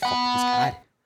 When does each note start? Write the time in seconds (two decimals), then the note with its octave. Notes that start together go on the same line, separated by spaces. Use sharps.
0.03 F#5 B5